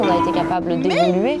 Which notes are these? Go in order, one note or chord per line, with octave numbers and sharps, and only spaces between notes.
A2 E3 G3 C#4 D4
C#4
D4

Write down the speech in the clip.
on a été capable d'évoluer.